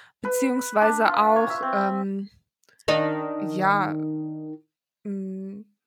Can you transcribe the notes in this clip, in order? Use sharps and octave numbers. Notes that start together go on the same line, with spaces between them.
B4
D4
F4
C#5
E5
C4
D#3 D4 D#4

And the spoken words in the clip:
beziehungsweise auch, ähm, ja, hm,